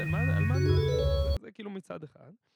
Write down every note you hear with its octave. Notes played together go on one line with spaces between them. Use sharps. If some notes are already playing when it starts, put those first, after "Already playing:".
Already playing: D#3
F#2
C#3
F#4
E2 G#4
A4
B4
C#2 C#5